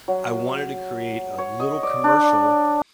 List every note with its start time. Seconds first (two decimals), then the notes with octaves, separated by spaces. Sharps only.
0.08 F#3
1.38 C#5
1.60 D#5
1.83 D5
2.04 D4